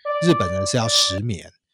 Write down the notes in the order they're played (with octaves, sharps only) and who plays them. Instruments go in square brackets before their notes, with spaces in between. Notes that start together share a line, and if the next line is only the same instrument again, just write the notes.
[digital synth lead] D5
D5